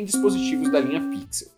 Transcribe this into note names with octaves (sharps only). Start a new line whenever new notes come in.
C4
C#4